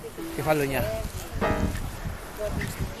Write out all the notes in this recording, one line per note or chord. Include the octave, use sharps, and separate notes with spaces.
E3
G3 A#3 D4 G#4 D#5 E5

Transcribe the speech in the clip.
Κεφαλονιά.